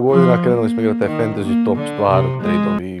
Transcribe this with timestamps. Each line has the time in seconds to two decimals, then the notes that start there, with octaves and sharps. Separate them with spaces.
0.10 F3
0.51 A#3
1.04 D#3
1.44 A#3
1.76 D3
2.10 C3
2.42 G#3